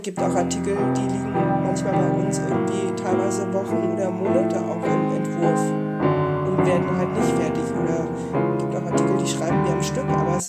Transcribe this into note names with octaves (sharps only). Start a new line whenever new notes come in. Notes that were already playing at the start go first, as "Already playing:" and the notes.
F1 F2 C3
F1 F2 C3
F2 C3 D#3 G3
F2 C3 D#3 G3
A2 F#3 A#3
A2 F#3 A#3
A2 F3 A3
A2 F3 A3
D#3 G#3 C4
D#3 G#3 C4
G#1 F#2 D3 F#3
G#1 F#2 D3 F#3
E2 C3 F3 A#3
E2 C3 F3 A#3
C#3 E3 G#3 C#4 F4
C#3 E3 G#3 C#4 F4
D#2 D3 G3
D#2 D3 G3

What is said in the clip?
gibt auch Artikel, die liegen manchmal bei uns irgendwie teilweise Wochen oder Monate auch im Entwurf und werden halt nicht fertig. Oder man gibt auch Artikel, die schreiben wir am Stück, aber es